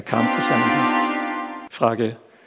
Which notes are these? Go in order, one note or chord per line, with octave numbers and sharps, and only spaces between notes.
B3 C4 D4 D#4 F4 G4